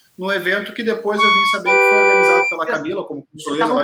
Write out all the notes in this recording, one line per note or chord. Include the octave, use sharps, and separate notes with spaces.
C#6
G4 B4 D7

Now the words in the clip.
no evento que depois eu vim saber que foi organizado pela Camila, como Vocês estavam